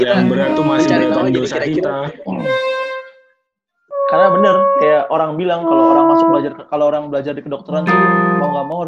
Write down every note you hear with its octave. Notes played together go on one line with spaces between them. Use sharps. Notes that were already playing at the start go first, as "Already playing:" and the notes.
F#3
D#4
C5
C#5
E4
F3
G3 F4 A#4 D#6 A6
A5